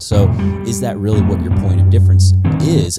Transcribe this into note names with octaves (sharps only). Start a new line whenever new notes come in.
F2 A2 C3
G3
F2 A3 B3
F#2 G3
D1 D#3 C4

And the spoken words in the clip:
So, is that really what your point of difference is?